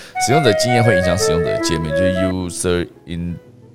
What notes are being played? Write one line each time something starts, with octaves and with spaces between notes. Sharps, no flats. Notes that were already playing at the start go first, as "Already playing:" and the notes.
F#5
F5
D#5
F#5
C#5
D#5
A4
E5
E4
C#5
E5